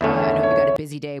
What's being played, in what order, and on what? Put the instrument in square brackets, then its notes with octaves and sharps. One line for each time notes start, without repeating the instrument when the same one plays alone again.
[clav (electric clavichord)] E2 D3 A3 C#4 [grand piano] E5
[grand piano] E5
C#5